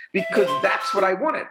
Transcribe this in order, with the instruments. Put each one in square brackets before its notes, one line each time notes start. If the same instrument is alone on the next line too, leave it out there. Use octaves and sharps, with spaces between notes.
[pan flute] E5
C5
C6
E6
E6
F#4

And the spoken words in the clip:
because that's what I wanted.